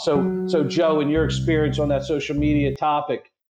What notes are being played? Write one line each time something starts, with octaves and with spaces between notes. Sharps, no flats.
F#3
C2
C2